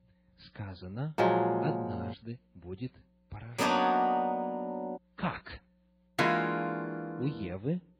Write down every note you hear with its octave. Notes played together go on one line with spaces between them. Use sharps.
A#2 F3 F#3 G#3
F#3 A#3 B3 D4 D#4 C#5
E3 G#3 A#3 D4 F4 F#4